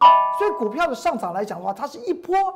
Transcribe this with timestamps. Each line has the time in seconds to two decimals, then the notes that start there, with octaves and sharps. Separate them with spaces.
0.01 D#5 E5 G5 A5 B5 D6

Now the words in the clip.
所以股票的上涨来讲的话，它是一波